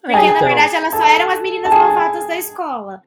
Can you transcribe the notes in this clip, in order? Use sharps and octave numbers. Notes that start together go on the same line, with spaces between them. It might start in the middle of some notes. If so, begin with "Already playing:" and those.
G#4 G#5
A4 A5
A5
G#4 G#5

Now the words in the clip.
Ah, Porque, então. na verdade, elas só eram as meninas malvadas da escola.